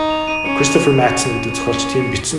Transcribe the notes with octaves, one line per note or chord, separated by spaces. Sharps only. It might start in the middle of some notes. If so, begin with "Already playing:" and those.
Already playing: D#4
F7
D#7
C#4 C#7
D#7
F7
F7
C#4
C#4
C#7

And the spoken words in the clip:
Christopher Madsen гэдэг зохиолч тийм бичсэн.